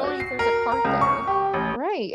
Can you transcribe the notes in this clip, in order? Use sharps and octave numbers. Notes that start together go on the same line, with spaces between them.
F#4
C7
A#4
A#5
C#2
C#6
G4
A1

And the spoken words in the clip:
annoying if there's a cart there. right?